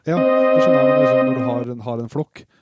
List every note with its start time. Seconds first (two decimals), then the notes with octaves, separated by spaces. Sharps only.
0.17 C4 D#5